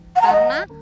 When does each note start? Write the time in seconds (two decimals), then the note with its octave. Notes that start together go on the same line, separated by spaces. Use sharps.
0.16 F#5
0.21 A#5
0.27 F#5
0.32 D#5